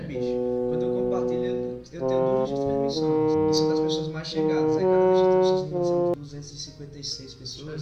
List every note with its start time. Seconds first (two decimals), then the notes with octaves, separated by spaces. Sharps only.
0.13 B2
2.00 C3
2.47 C#3
2.94 D#3
4.33 D#3
4.79 F#3
5.73 F3